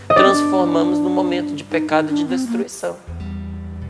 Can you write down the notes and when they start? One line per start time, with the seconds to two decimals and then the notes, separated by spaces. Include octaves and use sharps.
0.10 D#5
0.16 D4 D5
0.24 C4
0.32 D4
1.71 D#4
1.90 D#4
2.09 D4
2.28 C4
2.47 A#3